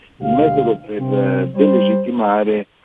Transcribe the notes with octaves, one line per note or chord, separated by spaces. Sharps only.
D2 B2 G3 G#3 G4 F5
C3 C4
G3 C5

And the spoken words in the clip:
il, metodo, per eh, delegittimare